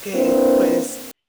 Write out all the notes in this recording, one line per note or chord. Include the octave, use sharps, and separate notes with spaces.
A#3 C4 D4 E4 B4 C5